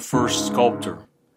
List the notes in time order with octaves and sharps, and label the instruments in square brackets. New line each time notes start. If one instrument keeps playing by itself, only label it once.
[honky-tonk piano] C#2 G#2 D3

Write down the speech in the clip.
first sculptor